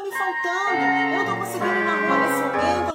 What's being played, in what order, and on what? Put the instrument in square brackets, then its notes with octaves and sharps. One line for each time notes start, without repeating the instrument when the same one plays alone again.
[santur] C5 B5 [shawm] A#5
[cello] C#3 A4 [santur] F5 F#5
[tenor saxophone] A#2 [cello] F#3
[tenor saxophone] G#3 [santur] E4 F4 C#5 [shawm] G4
[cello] C#3 B4 [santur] C4 C#4 B5
[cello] F2 B3 [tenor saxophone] G#4 [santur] C#5 D5 G#5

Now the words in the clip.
me faltando. Eu não estou conseguindo ir na rua nesse momento, eu